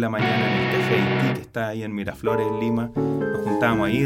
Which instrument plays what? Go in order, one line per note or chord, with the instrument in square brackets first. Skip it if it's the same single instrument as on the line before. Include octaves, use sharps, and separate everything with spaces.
[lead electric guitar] C2 F#4
[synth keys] C#2
G#4 A4 D5 A5 B5
A2 D3 A#3 C#4 F#4 A4
G#3 G#4 A4 C5 G6
D#4 G#4 C5 G#5 A5
C2 C#3 G3 E4 G6